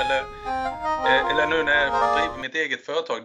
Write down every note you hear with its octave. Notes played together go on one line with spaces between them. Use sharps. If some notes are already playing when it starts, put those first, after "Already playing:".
Already playing: G#5
G#4
C4 G5
F5
D#4
D#5
C4
A#4
G#4
F4 A#4
A#3
G#4
C5
A#3 D5
F4